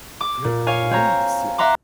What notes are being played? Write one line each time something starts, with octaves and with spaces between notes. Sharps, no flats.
D6
A#2
C#5 F5 G#5
C4 C#5 A#5
E5 F#5 A#5 C6 D6